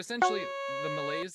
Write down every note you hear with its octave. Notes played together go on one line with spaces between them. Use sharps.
F#4 C#5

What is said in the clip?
essentially, the malaise